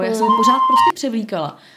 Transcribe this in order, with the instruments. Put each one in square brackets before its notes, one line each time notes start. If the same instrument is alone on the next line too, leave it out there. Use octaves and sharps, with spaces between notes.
[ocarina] A#5
C6
A#5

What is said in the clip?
Já jsem ho pořád prostě převlíkala.